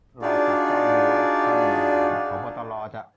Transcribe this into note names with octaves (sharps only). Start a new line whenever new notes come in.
D4 D#4 F4 F#4 G#4 D5